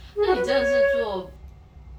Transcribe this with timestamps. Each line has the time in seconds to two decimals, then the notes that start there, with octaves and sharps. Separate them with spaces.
0.16 G#4
0.26 F#4
0.36 B4
0.46 C#5